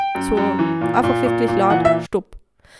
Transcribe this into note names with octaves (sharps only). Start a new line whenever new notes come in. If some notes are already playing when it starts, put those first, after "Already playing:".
Already playing: G5
F#2
F#2
E3
A#2
A#2
A#2
A#2
E3 F#5
E5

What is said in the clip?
So einfach wirklich laut, Stopp.